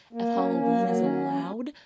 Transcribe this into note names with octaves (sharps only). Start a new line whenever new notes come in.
A#3
C#4
A#3
F#3
C#4